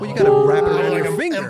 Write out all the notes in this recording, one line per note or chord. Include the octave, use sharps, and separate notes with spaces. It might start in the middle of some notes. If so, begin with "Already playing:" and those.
G4 G#4